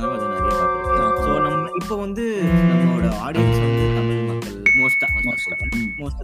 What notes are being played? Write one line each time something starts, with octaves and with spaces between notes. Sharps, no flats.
F#3 C5 D6
E3 F3
A#2
C#7